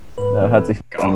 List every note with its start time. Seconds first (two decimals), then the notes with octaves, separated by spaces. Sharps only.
0.18 G#2 B4
0.41 E3 A3 C4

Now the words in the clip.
da hat sich Genau.